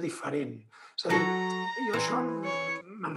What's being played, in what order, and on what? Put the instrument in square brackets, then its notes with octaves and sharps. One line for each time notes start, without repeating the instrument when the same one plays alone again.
[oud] F#3 F#4 A4 [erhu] A#5
[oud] E3 C4
[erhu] C#5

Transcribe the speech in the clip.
diferent. És a dir, jo això me'n